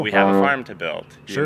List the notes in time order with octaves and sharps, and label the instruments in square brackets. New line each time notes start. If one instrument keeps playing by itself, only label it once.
[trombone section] G2